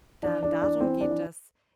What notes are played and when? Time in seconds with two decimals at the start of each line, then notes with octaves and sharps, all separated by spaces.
0.22 E3 D4
0.43 D4
0.52 E3
0.62 D4
0.81 E3 C4
1.01 D4
1.11 E3